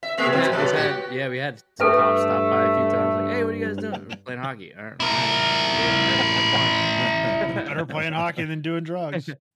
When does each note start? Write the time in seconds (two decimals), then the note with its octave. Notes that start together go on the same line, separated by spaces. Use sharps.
0.03 E5
0.18 A#3 G#4 E5
0.33 B2 F#3 C4
0.52 F#3 G3 B3
0.73 F#4 G4
1.80 G2 A3 A4 B4 E5
5.00 E4 A#4